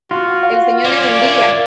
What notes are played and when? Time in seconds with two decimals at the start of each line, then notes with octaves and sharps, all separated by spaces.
0.11 F4 F#4
0.43 F5 F#5
0.85 A#3 C#4 D5
1.18 A#4 E5 F5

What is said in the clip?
el Señor le bendiga.